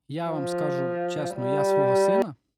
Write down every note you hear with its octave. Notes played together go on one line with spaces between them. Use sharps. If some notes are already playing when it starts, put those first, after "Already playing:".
F3
G3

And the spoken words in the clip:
Я вам скажу чесно, я свого сина